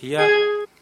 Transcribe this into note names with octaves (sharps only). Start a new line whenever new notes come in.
G#4 G#6